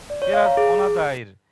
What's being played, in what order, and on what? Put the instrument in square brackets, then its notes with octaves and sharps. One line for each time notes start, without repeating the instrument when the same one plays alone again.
[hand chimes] D5
C#5
F5
A#5
G#4